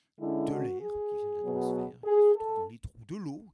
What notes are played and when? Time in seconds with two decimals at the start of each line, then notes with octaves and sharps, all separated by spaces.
0.19 D3 G#3 C#4 E4
0.50 F#4
0.81 G#4
1.43 B2 F#3 B3
2.04 G#4
2.35 A4